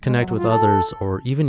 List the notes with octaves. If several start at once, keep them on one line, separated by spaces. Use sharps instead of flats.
G#3
F#3
F#3
F4
A4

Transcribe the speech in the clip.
connect with others or even